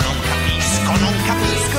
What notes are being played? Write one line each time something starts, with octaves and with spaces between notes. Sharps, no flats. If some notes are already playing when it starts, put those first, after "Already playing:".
D#5
G3 G#3
F#3 A3 E4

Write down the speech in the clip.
non capisco, non capisco.